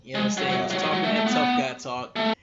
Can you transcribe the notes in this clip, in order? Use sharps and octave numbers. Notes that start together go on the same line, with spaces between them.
G#3
F#3
F#3
F#3
F#3
F#3
A3
A3
B3
A3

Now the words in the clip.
You understand? He was Oh. talking that tough guy talk.